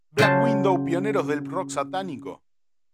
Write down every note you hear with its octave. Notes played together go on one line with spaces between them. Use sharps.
C#3 F#3 F4 C5 A5